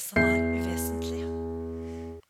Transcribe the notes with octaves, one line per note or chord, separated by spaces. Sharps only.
E2 E5 G6 C7